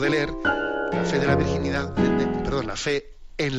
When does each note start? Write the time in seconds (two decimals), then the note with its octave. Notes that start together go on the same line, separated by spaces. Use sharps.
0.02 E4 G4 C5
0.45 C#2 D4 G#5 F6 F#6
0.92 F3 E4 A4 A#4
1.27 F2 C#3 F4
1.97 E2 E3 F#3 G#3 D4 E4 G#4